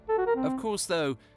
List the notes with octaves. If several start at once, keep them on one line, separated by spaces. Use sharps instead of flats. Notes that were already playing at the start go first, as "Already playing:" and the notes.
A4
F#4
A#4
C4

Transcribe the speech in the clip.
Of course, though,